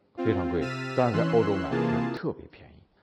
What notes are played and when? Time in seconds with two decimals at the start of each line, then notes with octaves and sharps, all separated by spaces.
0.17 C4 F4
0.61 C3 E6 F6 A6 B6 D#7
1.13 E3 C#4 C6 E6 F#6
1.70 C3 E3 A#3 F4 G#4 A5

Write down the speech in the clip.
非常贵。但是在欧洲买是特别便宜。